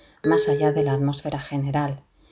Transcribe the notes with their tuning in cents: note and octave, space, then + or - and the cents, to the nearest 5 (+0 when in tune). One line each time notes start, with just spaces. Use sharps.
G#4 +40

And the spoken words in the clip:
más allá de la atmósfera general,